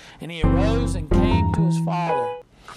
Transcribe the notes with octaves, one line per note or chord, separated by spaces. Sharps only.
F#1 E3 C4
E1 G2 F3 C4
E2 G2 A#5
E3
B4 G#5